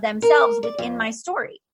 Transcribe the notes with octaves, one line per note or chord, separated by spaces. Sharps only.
A#4
D5
F2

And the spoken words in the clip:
themselves within my story.